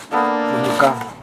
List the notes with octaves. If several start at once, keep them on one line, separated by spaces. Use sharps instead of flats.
A#3 B3 D4 A4 F5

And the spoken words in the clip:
뭡니까?